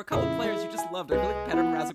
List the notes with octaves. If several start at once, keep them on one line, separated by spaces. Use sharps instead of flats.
F2 A#2 C#3 E4 D#6
G#3
G#5
C2 G#3 G#4 B4
B3 E4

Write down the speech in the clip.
a couple players you just loved. I feel like Petr Mrazek